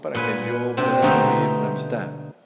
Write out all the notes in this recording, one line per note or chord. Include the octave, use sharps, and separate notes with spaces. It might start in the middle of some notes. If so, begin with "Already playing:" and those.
A#2 B4 G#5
C3 C4 D4 G5
B2 D3 A3 D#4 C5 G5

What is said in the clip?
Para que yo pueda vivir una amistad,